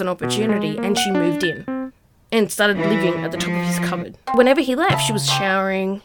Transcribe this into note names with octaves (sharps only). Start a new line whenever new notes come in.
B2
G#3
A#3
F#5
D4
A6
C4
E3
F3
C4
C#3 E5 A5 B5
F3 A3 G4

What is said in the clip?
an opportunity and she moved in. And started living at the top of his cupboard. Whenever he left, she was showering,